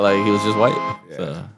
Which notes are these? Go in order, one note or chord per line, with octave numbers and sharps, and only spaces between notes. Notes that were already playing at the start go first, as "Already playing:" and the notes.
E3 G#3 C4 C5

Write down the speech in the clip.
Like he was just white. So Yeah.